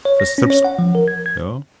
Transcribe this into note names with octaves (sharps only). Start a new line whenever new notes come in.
C#5
A#6
C#4
C#5
F#5
F3
A#4
G#6
G#6